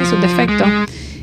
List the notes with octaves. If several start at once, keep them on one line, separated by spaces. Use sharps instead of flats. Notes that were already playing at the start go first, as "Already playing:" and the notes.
Already playing: F3
G#3
G#3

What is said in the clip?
y sus defectos.